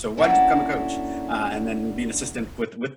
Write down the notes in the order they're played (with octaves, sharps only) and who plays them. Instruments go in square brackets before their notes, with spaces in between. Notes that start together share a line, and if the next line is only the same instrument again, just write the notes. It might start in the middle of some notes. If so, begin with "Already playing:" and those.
[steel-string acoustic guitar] A#3 C#4 D4 E4 F#4 A4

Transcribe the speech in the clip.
So why did you become a coach, uh, and then be an assistant with with